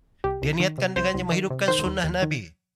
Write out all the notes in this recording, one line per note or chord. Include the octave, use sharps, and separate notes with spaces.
C2 G4
C2
D#3
C3
C2 C5
C2
D#3
C3
D#3 C5
D#2
D#2
D#3